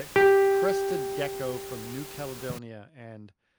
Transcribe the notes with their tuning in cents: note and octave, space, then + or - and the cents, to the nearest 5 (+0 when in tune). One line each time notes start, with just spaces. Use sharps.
G4 +0